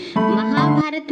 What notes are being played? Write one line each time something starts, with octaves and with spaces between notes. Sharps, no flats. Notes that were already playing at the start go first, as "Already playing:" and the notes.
A3 B5
D3 C6